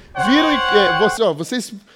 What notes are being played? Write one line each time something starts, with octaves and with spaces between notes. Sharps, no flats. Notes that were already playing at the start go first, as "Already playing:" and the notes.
C5 C#5 F#5 G5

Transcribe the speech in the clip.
viram e é, você, ó, vocês